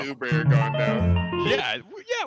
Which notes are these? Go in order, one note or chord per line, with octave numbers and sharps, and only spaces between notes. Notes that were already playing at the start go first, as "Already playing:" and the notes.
D#3
C#3
A5
D#5
A3
F2
A#5
F4
G#4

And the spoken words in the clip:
Oubre are gone now. Yeah, yeah.